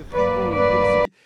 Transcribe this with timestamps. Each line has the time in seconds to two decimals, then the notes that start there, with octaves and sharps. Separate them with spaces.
0.12 G2 F#3 A#3 B4 D5
0.53 B4 D5